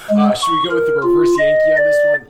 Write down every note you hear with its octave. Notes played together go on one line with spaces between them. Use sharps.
G#3
C#6
A#4
F4
D#5
D5